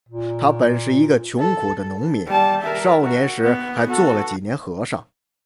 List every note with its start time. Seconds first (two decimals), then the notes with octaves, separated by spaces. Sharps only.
0.09 A#2
1.39 A4
2.27 G3 A5
2.63 A#4 E5
3.04 F#4
3.43 B3
3.89 F#4 A4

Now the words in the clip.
他本是一个穷苦的农民，少年时还做了几年和尚，